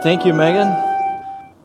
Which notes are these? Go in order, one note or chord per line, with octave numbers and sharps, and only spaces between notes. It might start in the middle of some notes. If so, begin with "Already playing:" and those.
Already playing: F#5
G3 B3 D4 F#4
A3 E4 G4 G5